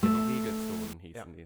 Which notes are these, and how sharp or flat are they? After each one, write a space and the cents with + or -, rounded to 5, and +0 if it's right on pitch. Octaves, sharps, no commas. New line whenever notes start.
A3 -5